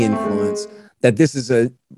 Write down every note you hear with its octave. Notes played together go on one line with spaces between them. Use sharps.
C4
A3
G#3